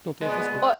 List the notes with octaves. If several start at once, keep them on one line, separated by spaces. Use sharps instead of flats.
A#2 G#3 B3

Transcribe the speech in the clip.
que não têm Facebook.